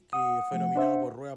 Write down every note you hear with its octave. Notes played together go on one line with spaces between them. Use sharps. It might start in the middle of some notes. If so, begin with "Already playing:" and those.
F#5 D#6
F3 A3
D4 C5 E5